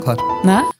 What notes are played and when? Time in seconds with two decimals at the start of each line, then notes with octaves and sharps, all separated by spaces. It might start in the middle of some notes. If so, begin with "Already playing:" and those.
Already playing: E3 B3
0.18 B5
0.29 A5
0.56 B5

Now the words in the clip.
Claro. Né?